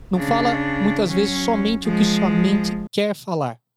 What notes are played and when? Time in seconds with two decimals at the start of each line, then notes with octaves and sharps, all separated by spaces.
0.16 C#3 D4
1.05 F#3 C#4
1.83 F3 G#3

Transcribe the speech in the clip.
Não fala muitas vezes somente o que sua mente quer falar.